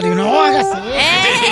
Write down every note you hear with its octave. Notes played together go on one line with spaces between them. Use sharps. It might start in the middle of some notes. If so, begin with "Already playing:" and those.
Already playing: A4
G4